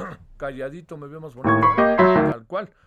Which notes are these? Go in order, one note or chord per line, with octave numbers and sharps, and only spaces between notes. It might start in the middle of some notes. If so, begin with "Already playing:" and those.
D#2 A2 C#6 G#6
B5 C#6 C7
A#3 G4 D#5 G6
F#3 E5 B5 C6 C7
D2 D#3